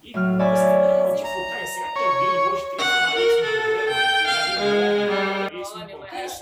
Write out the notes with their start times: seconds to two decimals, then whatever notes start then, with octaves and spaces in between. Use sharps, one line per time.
0.14 A2 F#3 F6
0.39 C#5 D5 E5 G#5 B5
1.24 A#5
1.96 C#5
2.78 F#5
3.15 A#4
3.43 A4
3.89 G5
4.27 F5
4.59 G#3
5.09 G3